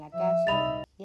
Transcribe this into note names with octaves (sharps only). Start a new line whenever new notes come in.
F3 E5
C#2 C3 G3 D#4 D#5 B5 A6 F7